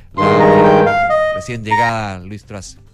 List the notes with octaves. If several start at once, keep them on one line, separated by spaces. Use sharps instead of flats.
G2 D#3 G#3 C6
A#5
G5
F5
D#5
A#5